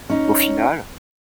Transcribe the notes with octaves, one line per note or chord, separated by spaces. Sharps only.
C#4 D#4